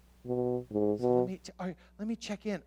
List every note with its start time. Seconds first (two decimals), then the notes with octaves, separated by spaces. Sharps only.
0.26 B2
0.71 G#2
1.00 B2